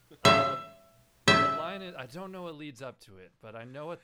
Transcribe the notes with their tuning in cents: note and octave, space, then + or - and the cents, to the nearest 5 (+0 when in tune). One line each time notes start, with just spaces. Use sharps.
E5 +20
E5 -5